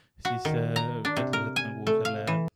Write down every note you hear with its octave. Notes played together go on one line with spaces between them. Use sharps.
F#4
D#3
A#5
D4
C3
A#4
G#5
A3
F5
E3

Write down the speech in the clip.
siis äh, ta ütles, et nagu selle,